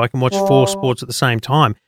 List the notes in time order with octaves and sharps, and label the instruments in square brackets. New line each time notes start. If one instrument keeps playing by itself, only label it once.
[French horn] G3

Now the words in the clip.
I can watch four sports at the same time.